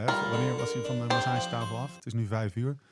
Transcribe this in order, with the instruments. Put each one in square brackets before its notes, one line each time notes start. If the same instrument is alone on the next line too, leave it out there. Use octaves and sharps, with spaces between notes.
[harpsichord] G3 [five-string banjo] F4 A#4
[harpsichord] D3
A#4
D4
[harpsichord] C4 [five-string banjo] G4 C5
[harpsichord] F3
C5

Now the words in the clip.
Hè. Wanneer was hij van de massage-tafel af? Het is nu vijf uur.